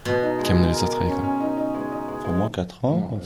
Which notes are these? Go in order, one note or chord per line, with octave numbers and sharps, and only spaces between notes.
B2 B3
D#4
G#3
G#3
A#4
A#4
C#4
C#4
D#4
D#4
G#3
D#4
G#3
G#3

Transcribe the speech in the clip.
qui amenait les autres à l'école. Enfin, moi 4 ans, Ouais.